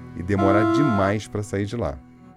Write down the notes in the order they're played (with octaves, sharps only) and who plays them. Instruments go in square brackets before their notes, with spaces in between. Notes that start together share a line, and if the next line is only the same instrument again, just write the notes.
[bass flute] E4 [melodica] F4 E5 F5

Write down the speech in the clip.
e demorar demais para sair de lá.